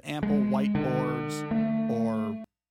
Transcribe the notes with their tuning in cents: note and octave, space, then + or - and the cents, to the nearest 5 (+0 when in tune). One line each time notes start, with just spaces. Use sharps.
G#3 +0
D3 +45
A3 +25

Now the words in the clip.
ample whiteboards or